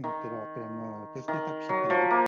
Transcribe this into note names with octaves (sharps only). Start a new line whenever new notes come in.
D#3
D#3
F#3
F3
A#3